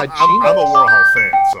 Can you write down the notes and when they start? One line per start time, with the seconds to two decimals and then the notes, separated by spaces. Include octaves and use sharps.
0.20 C6
0.44 D5
0.62 G5
0.75 D6
0.88 G6
1.16 C#7
1.33 G5